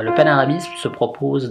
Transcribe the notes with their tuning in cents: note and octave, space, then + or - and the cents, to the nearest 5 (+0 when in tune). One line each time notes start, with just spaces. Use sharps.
F4 -15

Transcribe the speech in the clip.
le panarabisme se propose